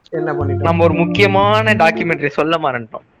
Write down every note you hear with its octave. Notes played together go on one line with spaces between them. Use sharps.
F4
G2
F3
D4
A2
A2
A3
F4